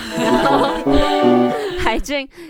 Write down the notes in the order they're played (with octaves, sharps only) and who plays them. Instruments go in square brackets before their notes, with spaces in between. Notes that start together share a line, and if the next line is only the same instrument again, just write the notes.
[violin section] E4 B4 E5 A5
[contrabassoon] B2
C#3
[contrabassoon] C#3 [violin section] D4 G4 D5 F#5
[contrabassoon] B2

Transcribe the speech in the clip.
然后海俊